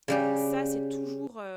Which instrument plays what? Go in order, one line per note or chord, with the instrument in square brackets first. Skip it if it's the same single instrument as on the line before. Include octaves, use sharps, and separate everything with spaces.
[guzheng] C#3 G3 G4